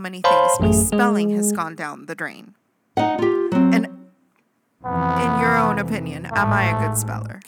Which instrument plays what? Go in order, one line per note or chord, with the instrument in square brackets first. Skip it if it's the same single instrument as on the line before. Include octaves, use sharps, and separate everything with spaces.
[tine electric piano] C5 C#5 F5 A5 B5 C6
A1 F#2 A3 G#4
G#3 G#4
[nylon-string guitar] D#4 D#5 F#5
F4 G4
F#3 C4
[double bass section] F2 C3 E3 [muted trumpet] B3
[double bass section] A1 G#2 [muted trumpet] A3